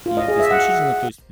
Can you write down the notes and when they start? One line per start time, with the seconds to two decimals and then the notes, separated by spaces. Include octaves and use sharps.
0.06 F4
0.17 D#5
0.28 G#4
0.40 E5
0.51 F#5